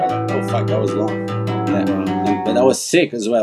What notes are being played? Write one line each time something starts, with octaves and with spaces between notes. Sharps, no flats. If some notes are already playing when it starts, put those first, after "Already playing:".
Already playing: E3 F#4
A2
G3
A2
E3
A2
G3
A2
F#3 E4
G2
G2
F#3
F#3
G2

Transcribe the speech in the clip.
I was like, oh fuck, that was long. Yeah. Wow. And but I was sick as well.